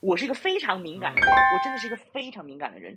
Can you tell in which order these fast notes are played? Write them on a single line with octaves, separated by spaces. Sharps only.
C#7 G6 G5 C6 A6